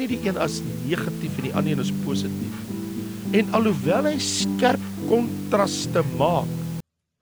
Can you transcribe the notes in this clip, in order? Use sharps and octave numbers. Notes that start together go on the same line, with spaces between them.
E2
E3 A3
E2
E3 A3
G1
G2 G3 D4
G1
G2 G3 D4
A2
G3 E4
A2
G3 E4
G2
G3 D4
G2
G3 D4
G2
D3 B3 E4
G2
D3 B3 E4
E1
E2 B2
E1